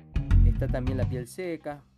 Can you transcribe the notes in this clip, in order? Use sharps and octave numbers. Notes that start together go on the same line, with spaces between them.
C#3
F1
B1
B3
G2
D3